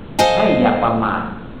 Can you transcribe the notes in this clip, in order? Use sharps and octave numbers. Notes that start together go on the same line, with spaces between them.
A4 C5 D#5 F5 G#5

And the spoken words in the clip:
ให้อย่าประมาท